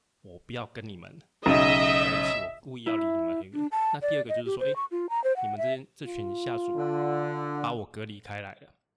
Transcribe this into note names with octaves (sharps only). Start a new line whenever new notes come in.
B1 C#3 D#5 E5 E7
E4
D4
A5
D5
D#5
G4
C5
C#6
F4
A#5
C5
F#5
E5
F4
D3